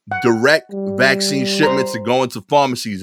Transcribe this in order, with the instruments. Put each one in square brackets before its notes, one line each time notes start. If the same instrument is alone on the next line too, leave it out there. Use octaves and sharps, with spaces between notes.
[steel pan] F#5
[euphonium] G3
[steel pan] C5 A#5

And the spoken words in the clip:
direct vaccine shipments are going to pharmacies.